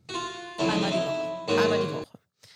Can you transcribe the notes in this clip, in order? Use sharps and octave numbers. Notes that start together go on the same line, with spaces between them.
F#4
F4
F2 C#3 F#3 A3 E4
D#4
D#4
E4
G#2 D#3 F#3 A#3 F#4